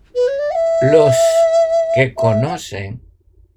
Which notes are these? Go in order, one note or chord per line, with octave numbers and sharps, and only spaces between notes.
B4
C#5
D5
F#5
E5
E5
F#5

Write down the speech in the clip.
los que conocen